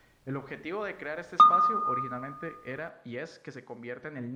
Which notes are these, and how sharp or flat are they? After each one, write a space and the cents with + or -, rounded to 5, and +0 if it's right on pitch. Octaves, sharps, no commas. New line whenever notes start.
D#6 -30